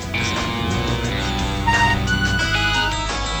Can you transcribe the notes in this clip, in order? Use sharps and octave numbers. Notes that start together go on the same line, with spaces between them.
A#2
G2
A#5
F#6
G#4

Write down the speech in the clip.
Z Rádiom Lumen.